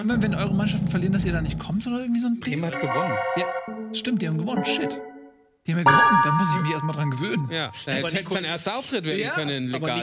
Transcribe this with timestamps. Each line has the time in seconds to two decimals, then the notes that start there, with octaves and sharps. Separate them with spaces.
0.12 C#3 E3 A#3
1.19 A1 D#2 A2
2.73 C5 F5 F#5 A#5 C#6
3.68 A3
4.56 C#4 A4 F#5 B5
5.86 A#5 D6 F#6 G#6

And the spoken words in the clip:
immer, wenn eure Mannschaften verlieren, dass ihr da nicht kommt oder irgendwie so ein Bremen hat gewonnen. Ja, stimmt, die haben gewonnen. Shit. Die haben ja gewonnen. Da muss ich mich erstmal dran gewöhnen. Ja, da Aber hätte Nico sein ist- erster Auftritt werden Ja, können, Aber legal.